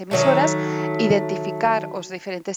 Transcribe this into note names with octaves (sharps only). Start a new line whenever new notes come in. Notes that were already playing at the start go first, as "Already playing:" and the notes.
D#3 F#3 A3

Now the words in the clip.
emisoras, identificar os diferentes